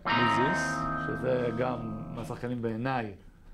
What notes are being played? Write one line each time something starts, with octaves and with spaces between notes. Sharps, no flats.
D#2 E3 C4 D#4 A#5